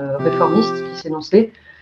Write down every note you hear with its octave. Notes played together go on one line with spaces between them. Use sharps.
C3 F3 G4